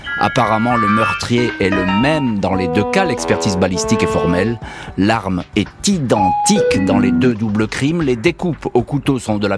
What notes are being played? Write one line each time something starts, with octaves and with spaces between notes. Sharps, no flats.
F6 G#6 B6 F#7 G7
C#7
C#7
D6 A6
D6 E6 F6 G6 D7
D#6 F6 A6 D#7 E7 G7
D#4
E4 D#5
C4 A#5
B3
E2
A3
G#5
B4
C#4
E2